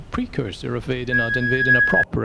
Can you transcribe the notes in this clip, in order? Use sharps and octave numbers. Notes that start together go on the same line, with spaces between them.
G#6